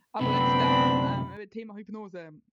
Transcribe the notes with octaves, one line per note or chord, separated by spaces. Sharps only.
F#2 C3 B3 C4 D4 B5